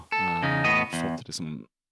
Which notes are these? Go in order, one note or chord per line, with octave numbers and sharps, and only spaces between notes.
A4
C#3 D#4
A2 B3 D#5
E2